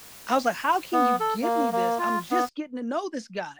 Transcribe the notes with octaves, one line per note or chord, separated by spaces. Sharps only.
B3
A4
A#3
A#3
F4
B3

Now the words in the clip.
I was like, how can you give me this? I'm just getting to know this guy.